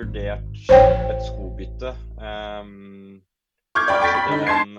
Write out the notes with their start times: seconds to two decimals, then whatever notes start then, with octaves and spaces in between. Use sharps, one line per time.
0.02 G#1
0.69 A1 E3 C5 C#5 G5
3.75 C#6 D6 F6 G6 G#6
3.88 D5 G5 B5 C#6
4.01 G5 C#6 A6 B6
4.15 B5
4.28 D3 D#4
4.47 A5 C6 G#6 C7